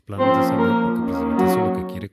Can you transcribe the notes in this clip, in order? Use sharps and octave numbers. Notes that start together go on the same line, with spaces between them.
F3 A#3 C4 C#4 C5
A#3 A#4
D#3 A#3 C#4
F#3 F#4